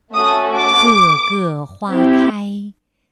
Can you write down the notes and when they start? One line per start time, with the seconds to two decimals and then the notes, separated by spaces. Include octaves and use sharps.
0.13 A3 C#4 F#4 A4 D#6
0.57 D6
1.89 C4 E4 G4